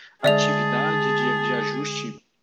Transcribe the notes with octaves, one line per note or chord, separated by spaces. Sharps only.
D3 G#3 G#4 D5 E5 A5 F7